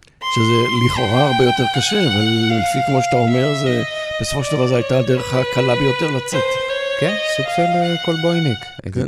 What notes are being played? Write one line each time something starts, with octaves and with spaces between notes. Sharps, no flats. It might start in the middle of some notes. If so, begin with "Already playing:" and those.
C6
G5
F#5
F5
E5
D#5
D5
C#5
B4
C5
C#5
D#5
F5
F#5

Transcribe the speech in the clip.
שזה לכאורה הרבה יותר קשה, אבל לפי כמו שאתה אומר, זה, בסופו של דבר זו הייתה הדרך הקלה ביותר לצאת. כן, סוג של uh, קולבויניק, הייתי כן.